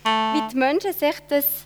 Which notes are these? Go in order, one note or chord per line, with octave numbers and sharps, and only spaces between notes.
A3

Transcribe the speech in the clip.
wie die Menschen sich das